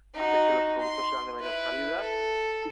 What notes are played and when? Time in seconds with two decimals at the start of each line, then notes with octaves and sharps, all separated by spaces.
0.15 D#4 F#4
0.80 C6
1.40 E4 B4
2.01 A4